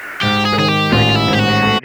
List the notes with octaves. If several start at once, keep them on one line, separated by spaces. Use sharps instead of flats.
G#2 G4
G#4
D#3 G#4
G4
A1 F4
E4
G#2
G4
F#4
A3